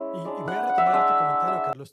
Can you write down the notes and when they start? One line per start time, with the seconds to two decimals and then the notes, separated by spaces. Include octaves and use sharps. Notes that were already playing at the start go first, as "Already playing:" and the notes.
Already playing: G#3 C#4 E4
0.25 G#3 D4 D5
0.48 F#5
0.69 F#5
0.78 E5
0.86 D5
0.93 G#3 D4 E5
1.48 E5